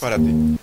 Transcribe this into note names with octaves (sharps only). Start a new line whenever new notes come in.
D#2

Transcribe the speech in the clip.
para ti.